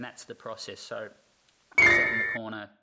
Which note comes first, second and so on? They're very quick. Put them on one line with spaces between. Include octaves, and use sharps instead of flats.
C#7 C7 A6 A#6